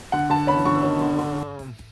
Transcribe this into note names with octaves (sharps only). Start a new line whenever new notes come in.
D3 F#5
D3 A5
C#4 B5
D3 C#6
C#4
D3
D3